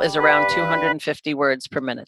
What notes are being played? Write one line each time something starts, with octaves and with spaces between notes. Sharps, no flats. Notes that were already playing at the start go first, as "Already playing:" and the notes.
Already playing: G3
G2 B4
G2